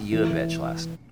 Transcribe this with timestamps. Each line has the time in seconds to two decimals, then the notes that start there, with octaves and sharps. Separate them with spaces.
0.12 E3 E4
0.30 E3